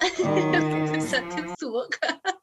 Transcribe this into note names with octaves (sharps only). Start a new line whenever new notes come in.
D#3
F3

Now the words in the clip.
Oh, vas qué a pensar que en su boca?